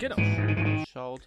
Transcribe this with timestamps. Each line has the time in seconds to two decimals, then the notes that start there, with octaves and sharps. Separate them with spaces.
0.17 G#2 E3
0.37 G#2
0.48 D#3
0.57 G#2 E3
0.65 D#3